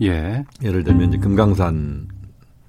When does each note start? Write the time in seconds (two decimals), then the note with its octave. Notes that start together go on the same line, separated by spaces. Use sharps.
0.87 C2 G2 F#3 C4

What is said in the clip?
예. 예를 들면 이제 금강산의